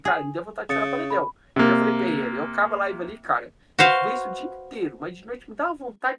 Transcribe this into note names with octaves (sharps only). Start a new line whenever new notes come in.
G#4
C#3 D#6 A6 C#7
B5
C3 A#3
F#4 B4 C5 F5